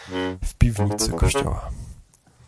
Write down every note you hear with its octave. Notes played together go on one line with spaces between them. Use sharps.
F#2
G#2
G#2
A2
E2
F#2
C#3